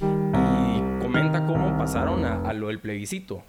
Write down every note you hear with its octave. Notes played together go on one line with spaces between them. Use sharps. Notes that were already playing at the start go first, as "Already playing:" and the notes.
Already playing: D#3 G3
C2
C3
D#3 F6
C2
F1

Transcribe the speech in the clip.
Y comenta cómo pasaron a, a lo del plebiscito.